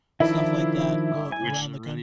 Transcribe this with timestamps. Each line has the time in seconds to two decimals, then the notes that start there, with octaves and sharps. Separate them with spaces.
0.20 D#3 F3 D4 E4
1.32 G#5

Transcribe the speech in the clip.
stuff like that go Uh, which around the country.